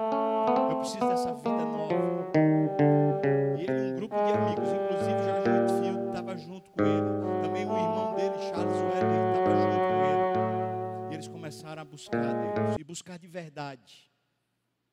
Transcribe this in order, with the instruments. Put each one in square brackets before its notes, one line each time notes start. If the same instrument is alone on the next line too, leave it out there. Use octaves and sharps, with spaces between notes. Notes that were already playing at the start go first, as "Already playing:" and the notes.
Already playing: [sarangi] A3
[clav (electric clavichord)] C#4
B3
C4
B3
[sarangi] G#3 [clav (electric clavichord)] A#3
[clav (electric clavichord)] F3 [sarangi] F#3
[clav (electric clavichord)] D#3 [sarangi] G3
[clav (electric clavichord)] D3
C#3
C3
[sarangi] G#3
[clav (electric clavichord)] A2
[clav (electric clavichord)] A#2 [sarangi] G3
[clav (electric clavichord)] A2
A#2
[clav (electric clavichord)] G#2 [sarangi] G3
[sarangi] F#3
A3
G3
[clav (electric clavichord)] G#2 [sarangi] F#3
[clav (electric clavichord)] A2
G#2
A2
A2
[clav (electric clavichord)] A#2 [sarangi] G#3
[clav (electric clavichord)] A2